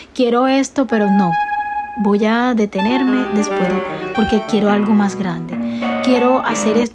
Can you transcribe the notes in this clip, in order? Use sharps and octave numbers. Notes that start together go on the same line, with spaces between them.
G#5
A5
F#4
G#3
G4
D4
G3
F#3
D#3
F#4
G5
A3
D3
B2
A#2
A#2 C#5 D#5 F#5
A5
C2 D#3 G#3 F#4 A#4 D5